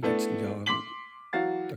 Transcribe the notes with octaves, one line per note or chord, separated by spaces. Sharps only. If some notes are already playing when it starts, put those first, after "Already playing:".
A3 B3 D4 E4 A4
C6 D6 B6 F#7
E3 F#3 F#4 F5 A6